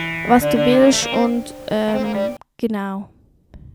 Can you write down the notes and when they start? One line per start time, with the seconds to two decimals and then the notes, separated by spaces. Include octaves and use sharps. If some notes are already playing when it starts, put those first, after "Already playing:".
Already playing: E3
0.41 D3
0.56 D3
0.72 C3
0.82 A#3
0.92 A3
1.02 A#3
1.12 C4
1.88 A#3
1.94 C4
2.04 A#3
2.14 G3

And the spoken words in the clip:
was du willst und ähm, genau,